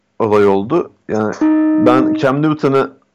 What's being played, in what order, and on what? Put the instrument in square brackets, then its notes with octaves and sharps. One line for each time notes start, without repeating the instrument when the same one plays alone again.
[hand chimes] D#4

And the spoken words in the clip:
olay oldu. Yani ben Cam Newton'ı